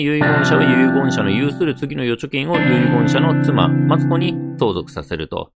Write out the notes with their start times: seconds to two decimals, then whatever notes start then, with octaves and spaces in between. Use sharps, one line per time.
0.21 C3 F3 G3 D4
2.54 C#3 E3 C4 D4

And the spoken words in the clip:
遺言者は遺言者の有する次の預貯金を遺言者の妻、マツコに相続させると。